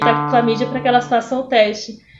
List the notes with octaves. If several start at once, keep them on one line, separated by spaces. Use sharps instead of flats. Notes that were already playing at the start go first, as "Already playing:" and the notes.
D3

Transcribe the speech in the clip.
tá com clamídia para que elas façam o teste.